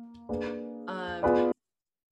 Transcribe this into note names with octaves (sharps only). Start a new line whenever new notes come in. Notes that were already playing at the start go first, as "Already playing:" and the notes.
Already playing: A#3
A#3 D4 G#4 B4
B3 F4 G#4 B4 D5